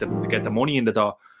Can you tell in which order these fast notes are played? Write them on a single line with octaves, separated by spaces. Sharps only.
F3 A2 G3 D#3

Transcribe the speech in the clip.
the to get the money in the door.